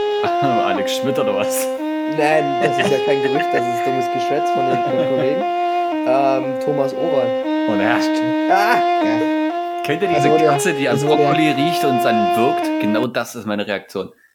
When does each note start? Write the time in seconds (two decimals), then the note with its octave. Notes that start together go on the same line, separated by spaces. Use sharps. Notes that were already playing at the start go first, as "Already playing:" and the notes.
Already playing: G#4
0.26 F4
0.77 C4
1.81 D#4
2.31 F4
2.84 G#4
3.35 F4
4.38 F4
4.90 C4
5.41 F4
5.92 D#4
6.43 C4
6.95 C4
7.47 D#4
8.50 F4
9.01 D#4
9.53 F4
10.05 F4
10.56 G#4
11.07 F4
11.58 F4
12.62 D#4